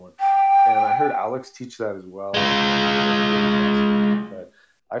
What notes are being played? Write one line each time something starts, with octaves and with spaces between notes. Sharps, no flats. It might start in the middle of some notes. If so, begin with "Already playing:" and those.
G5
G#3 F4